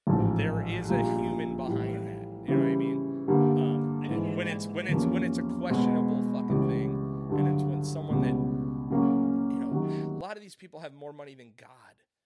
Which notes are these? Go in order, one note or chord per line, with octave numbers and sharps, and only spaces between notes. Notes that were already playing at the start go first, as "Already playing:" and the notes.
A1 G#2 F3
A#1 A#2 G3
A2 E3 G3
C#3 E3 G3 C4 E4
G2 D3 G3 A#3
G#2 E3 G#3
E2 C3 F3 A#3 C#4
B2 G#3 C4
C#2 C3 E3 G3
G2 D3 F#3
C#2 B2 G3
C#3 F#3 A#3 C#4 F#4
C3 D#3 F#3